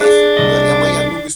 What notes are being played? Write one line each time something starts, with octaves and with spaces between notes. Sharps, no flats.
D4 G#4 F#6
C2 B2 D#5